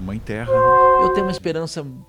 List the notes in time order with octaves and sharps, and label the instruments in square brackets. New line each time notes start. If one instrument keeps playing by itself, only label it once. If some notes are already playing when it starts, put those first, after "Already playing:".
[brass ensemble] F#4 C5